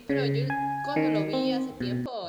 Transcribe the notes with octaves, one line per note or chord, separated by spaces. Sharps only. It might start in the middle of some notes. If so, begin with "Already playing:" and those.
C#3
G#5
D#3
C4
B2